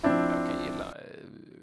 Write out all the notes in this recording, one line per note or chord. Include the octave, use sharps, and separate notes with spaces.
F3 C4 D4 E4